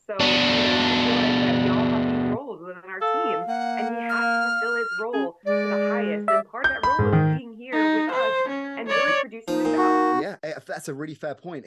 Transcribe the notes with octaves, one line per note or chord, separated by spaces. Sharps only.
B2 D4
A4 F5
A#3 F#5
F6
C#4 G#4
G#3 D5
G4 G#4 D5 E5
G6
B5
G#2
D#3
D#4
C5
C#4
C#5 D5
F3 D#4
A#2
F#4